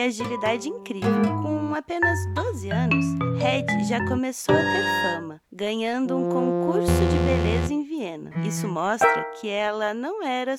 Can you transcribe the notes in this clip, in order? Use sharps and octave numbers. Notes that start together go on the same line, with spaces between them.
B4 D5
G3
G#3 A#3 B3
G#2 E4
F#2
B5
E3
C#4
B2
D5
G#3
F#2
G2 C3 F3 G#5 A#5
F3
E2
E3
A#4 E5 G5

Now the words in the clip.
agilidade incrível. Com apenas 12 anos, Red já começou a ter fama, ganhando um concurso de beleza em Viena. Isso mostra que ela não era